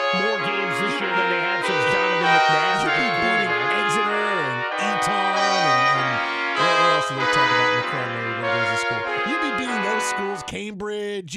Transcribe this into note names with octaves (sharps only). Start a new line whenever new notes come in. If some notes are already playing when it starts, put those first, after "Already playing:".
Already playing: F4 G#4 C#5
A#3 C#4 F4 G#4
C4 F4 A#4
D#4 G4 B4
F#4 A#4 D#5 G5
F4 A4 C#5 F5
D4 F4 G#4
F#4 A#4 D5
D#4 F#4 B4 D#5 G5
C#4 F#4 B4 D#5 G5
A#3 C#4 F4
E4 G#4 C5 D#5
A#3 D#4 G#4 B4
G3 C4 F4
F4 A#4 C#5 F5
C4 F4 G#4
G#3 B3 D4 F#4 B4